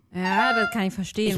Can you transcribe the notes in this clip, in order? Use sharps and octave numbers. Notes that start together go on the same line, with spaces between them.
A#5
A5
F5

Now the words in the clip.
Ja, das kann ich verstehen.